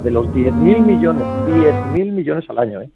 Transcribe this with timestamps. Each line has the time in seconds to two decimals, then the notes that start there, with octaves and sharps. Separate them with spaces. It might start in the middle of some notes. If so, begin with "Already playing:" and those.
Already playing: F1 D#2 C#3
0.45 A#3
1.14 G#1 G2 C4
1.49 B3